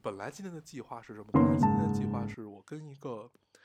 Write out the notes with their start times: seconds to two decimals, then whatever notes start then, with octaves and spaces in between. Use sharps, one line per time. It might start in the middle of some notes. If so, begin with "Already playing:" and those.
1.34 F#1 D#3 A#3 B3 C#5 C6
1.60 F#1 G#2 A5